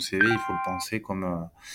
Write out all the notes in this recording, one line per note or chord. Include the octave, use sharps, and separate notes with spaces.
G5 C6 F6 G6